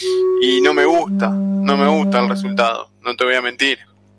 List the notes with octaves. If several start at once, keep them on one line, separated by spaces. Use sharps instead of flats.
F#4
G3